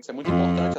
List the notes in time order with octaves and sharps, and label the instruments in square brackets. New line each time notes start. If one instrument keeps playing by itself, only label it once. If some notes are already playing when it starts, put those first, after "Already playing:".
[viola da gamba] F2